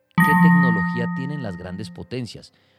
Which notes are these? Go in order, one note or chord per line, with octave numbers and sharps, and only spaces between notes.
F3 A#6